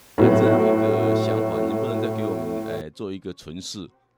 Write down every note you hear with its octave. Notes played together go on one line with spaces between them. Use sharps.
A2 F#3 B3 F#4